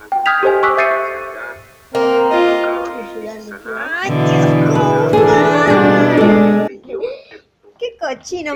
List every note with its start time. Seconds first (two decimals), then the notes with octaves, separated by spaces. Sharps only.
0.12 G5
0.26 D#6 F6 G6 G#6 B6 F7
0.43 G4 A4 C5 D#5 G#5
0.63 C#6 D6 E6 F#6 B6
0.77 E5 G6 A6 C7 C#7 D#7
1.95 A#3 C4 A#4
2.31 F4 D#5
4.06 B2 D3 E3
4.75 E3 B4
5.13 D4 G#4 A4
5.67 B2 G3 G#4
6.17 G#3 A4